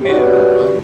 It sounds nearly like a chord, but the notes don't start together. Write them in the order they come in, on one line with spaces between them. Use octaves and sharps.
G4 C#5 F#4 D5 B4